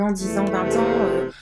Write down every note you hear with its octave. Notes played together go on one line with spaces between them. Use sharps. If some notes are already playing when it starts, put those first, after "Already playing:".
E2 A3
C3 G4